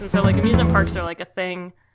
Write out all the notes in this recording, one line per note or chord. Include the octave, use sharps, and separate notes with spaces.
F#3
A2
F#2
A3
E2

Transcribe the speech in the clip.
And so like amusement parks are like a thing,